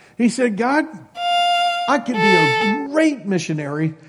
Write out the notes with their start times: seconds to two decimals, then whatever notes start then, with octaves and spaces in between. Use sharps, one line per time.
1.19 F5
2.17 A4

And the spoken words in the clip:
He said, God, I could be a great missionary